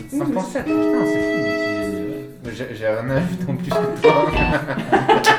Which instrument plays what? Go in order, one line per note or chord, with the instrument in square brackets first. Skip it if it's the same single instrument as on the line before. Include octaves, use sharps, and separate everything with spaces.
[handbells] D#4 G#4 [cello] E5
[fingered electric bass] F3 F#3
[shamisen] G#4 E5
[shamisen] F4 D5 [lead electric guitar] A#4
[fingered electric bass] G#1 D#2 F3 [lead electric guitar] B2 A5